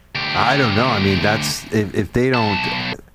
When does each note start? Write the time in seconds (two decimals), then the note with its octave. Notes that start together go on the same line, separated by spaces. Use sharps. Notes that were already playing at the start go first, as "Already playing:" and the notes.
0.15 D2 G4
2.34 B1 A5